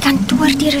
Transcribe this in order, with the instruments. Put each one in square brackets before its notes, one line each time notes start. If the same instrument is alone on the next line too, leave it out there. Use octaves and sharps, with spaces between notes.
[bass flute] F#3
G3
B3
C#4